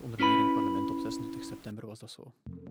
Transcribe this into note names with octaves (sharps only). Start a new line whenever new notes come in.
C#4 E4 B4 B5